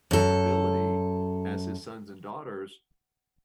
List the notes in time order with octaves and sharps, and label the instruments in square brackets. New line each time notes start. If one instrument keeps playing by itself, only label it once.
[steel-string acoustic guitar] F#2 A4